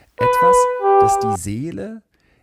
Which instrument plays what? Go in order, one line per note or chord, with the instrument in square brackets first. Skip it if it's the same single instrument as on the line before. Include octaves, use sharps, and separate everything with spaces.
[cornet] B4
G4